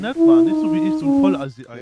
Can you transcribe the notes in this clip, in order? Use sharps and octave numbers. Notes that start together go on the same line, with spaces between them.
E4
D#4
C#4